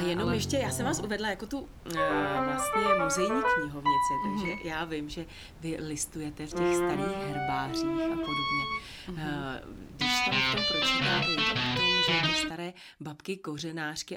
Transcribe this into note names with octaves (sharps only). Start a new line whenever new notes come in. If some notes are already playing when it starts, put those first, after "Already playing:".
F#1
C3
C#5
G2
G3
C4
D5
A4
D5
C#4
D5
A3
B4
B5
C#7
F3
G3
F#5
E4
C#6
B3
C3
D5
C4
C#2
E5
A3
B2
B4
E3
D#4